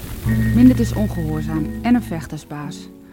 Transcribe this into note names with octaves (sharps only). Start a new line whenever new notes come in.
C2 A#2 A3 A#6